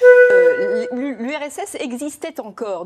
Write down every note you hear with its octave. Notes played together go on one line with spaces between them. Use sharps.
B4